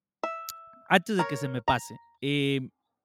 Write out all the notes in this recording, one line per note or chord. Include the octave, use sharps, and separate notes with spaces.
E5
A#4 C#5
A#5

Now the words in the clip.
antes de que se me pase, eh,